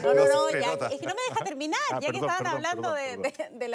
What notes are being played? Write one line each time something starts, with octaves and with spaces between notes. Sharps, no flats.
G#4 C#5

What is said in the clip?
No, no, no, es que no me deja terminar, ah, ya que estaban hablando del